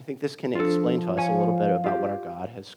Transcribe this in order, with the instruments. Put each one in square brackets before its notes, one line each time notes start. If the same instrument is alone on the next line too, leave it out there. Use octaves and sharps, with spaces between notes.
[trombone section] F3 [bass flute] D4 [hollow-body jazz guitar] F4 A4
[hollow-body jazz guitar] C#5 G#5 [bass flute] F5
[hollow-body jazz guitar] F4 G4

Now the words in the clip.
think this can explain to us a little bit about what our God has